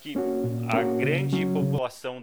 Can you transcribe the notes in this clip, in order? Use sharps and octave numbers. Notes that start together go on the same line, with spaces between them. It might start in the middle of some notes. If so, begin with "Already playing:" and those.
A#3 C#4 F#4
A#2
A#3 C#4 F#4
C#3
F#3 C#4
C#3